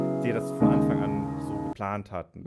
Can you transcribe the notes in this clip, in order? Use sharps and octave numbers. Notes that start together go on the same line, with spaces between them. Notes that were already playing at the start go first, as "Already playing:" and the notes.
Already playing: C#3 F#3 B3 E4 G#4
D#2 C#3 G#3